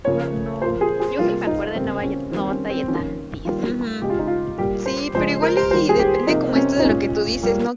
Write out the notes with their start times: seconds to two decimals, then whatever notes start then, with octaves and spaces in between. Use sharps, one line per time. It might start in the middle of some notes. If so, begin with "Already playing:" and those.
0.05 C#3 F3 A#3 C#5
0.62 A#2 F3 A#3 C5
0.81 G#4
1.00 G#4
1.19 C3 G3 A#3 F4
1.47 D#4
1.75 C#3 G3 A#3 C4
1.94 C4
2.03 C#4
2.31 D#3 G3 A#3 C4
2.51 C#4
2.70 C4
2.88 D#3 A#3 C#4
3.45 D#3 G3 A#3 F4
4.02 C#3 G#3 G4
4.10 F4
4.19 D#4
4.27 F4
4.58 A#2 G3 A#3 G4
4.86 C5
5.15 C#3 F3 G#3 C5
5.42 A#4
5.57 C5
5.71 D#3 G3 A#3 C5
5.89 G#4
5.99 G4
6.27 C3 F3 A#3 D#4
6.48 C4
6.55 C#4
6.79 D#4
6.84 A#2 G#3 C#4
7.41 A#2 G3 A#3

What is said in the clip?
No, no. Yo que me acuerdo no, vaya, no batallé tantísimo. Sí, pero igual y depende como esto de lo que tú dices, ¿no?